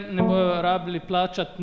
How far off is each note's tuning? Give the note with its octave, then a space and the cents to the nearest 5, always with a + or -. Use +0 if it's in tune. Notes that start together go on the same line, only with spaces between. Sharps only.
F#3 +0 A3 +30